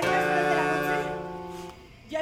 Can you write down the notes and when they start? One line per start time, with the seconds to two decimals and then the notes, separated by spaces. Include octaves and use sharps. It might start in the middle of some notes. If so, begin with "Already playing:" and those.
0.02 D3 F3 F#4